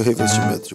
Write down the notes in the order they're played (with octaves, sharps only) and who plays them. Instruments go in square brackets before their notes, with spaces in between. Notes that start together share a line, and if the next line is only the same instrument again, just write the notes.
[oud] G#2 [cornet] F#5
[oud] A2
G#2